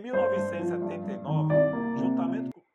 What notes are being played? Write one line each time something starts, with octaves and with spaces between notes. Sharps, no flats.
G2 C5
G2
F3
G2
G2
D#3
C2 D5
A#3
C3
A#2